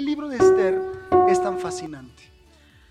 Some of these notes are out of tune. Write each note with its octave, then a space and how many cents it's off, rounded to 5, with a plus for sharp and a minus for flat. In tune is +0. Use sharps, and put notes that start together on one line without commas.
F#4 +30
F#4 -30